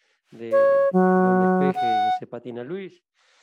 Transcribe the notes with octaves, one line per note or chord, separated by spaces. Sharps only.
C#5
F#3
F#5